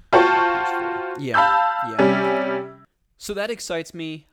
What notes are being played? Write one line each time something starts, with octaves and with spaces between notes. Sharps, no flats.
F4 F#4 C5 G5 A5 C#6
F5 A5 B5 E6 G6
C3 G3 C#4